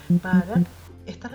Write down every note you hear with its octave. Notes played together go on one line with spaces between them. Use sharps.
F3
F#3
F3